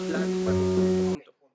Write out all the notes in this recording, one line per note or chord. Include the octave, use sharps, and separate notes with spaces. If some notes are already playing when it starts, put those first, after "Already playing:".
Already playing: F#3
F#3
F#2
F#3